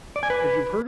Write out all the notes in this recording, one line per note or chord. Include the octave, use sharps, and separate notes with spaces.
D5
G#5
B4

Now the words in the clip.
As you've heard